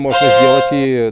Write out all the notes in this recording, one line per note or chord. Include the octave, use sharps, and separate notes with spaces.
C5 F5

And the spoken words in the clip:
можно сделать и